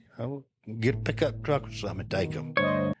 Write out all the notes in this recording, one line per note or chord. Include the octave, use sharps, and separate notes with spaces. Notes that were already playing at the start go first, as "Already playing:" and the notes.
G1 A2
B2 D#3
D2 G2 C5 C#5 D#5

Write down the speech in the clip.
know, get a pickup truck or something and take them.